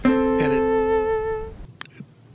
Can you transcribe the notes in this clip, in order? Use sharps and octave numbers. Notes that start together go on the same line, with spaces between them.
C4 A4